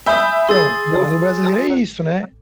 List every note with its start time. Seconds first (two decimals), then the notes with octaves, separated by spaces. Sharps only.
0.06 E5 G#5 B5 D#6 G6
0.49 G#4 C6 E6 A6